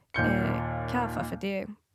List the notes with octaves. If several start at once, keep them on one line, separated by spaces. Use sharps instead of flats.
D#2 A#2 G6 C#7